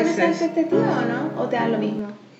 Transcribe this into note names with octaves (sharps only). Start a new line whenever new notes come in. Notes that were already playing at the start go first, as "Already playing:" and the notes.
Already playing: E3 G3 A#3 D#4
C#3 E3 G#3 C#4 E4
D#3 G3 A#3 C#4